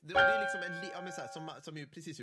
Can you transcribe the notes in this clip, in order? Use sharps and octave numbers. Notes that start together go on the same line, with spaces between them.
C#5 G5 F6 G6